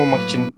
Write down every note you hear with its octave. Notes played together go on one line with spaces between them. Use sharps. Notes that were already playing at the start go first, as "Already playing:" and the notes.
Already playing: B4
A2 F#3 A#3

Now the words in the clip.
olmak için